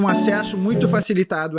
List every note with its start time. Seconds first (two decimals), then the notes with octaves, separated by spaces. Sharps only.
0.08 B2 F#3 A3 D4 A5
0.71 D#2 C#3 F3 G#3 C4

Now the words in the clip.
um acesso muito facilitado